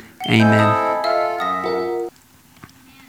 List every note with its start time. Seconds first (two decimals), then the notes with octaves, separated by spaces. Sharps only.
0.20 F#5 G7
0.40 C4 E4 A4 D#5 G#5 G6
0.59 A5 D#6
1.04 F4 A4 E5 F5 E6
1.39 F#2 E5 F#5 D#6 A#6
1.64 F4 A#4 F#5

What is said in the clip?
Amen.